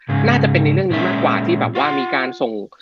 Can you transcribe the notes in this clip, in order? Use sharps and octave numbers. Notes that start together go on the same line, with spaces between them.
G#2 C#3 G#3
A#2 G#3 C#4 E5
F4 F#5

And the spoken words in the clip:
น่าจะเป็นในเรื่องนี้มากกว่าที่แบบว่ามีการส่ง